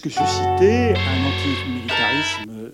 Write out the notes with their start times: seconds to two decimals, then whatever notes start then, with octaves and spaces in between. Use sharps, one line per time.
0.17 F#1 F#2 F#4 A4
0.96 C5 C#5
1.89 D#4 E4 A#4 A5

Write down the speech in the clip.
que suscité, un antimilitarisme